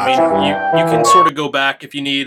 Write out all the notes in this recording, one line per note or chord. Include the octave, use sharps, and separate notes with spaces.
C4
E3
G2
G5
E3
A#2
C#6